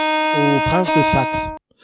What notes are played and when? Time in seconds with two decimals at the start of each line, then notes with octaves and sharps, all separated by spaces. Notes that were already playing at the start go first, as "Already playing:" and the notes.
Already playing: D#4
0.85 D#4